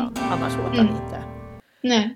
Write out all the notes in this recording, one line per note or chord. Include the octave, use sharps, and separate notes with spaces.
D#2 A#2 G3 A3 A#3 C4 G4